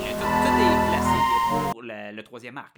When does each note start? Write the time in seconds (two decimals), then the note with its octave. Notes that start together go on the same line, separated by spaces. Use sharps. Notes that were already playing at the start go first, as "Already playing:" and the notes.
Already playing: E2 B2 G#3
0.21 A5 B5
1.05 A#5 C6
1.47 C#3 F#3 A#3